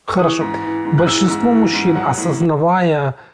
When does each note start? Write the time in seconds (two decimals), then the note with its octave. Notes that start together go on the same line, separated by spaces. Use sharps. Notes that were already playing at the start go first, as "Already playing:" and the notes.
0.09 C#6
0.19 E3 D#6
0.41 G#2
0.63 E3
0.85 G#2
0.98 F#6
1.07 E3 E6
1.29 G#2
1.52 E3
1.73 G#2
1.95 F#3 F#5
2.17 A2